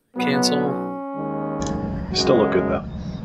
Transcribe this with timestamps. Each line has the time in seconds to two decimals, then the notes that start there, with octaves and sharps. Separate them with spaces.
0.16 B1 B2 F#3 B3
0.66 C#4
1.14 D#2 D#3 G#3
2.12 G#1 F#2 C#3 G#3 F#4